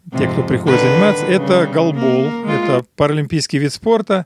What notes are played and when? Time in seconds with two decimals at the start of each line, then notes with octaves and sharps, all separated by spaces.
0.13 F2 G#2 C3
0.66 D3 D#3 B4
1.37 C#3 G3
1.93 A#3 A#4
2.43 G#3 F4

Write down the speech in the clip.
те, кто приходит заниматься, это голбол. Это паралимпийский вид спорта.